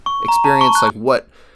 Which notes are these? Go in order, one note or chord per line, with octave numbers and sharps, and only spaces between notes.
C#6
A#5
A5
C#6
F#6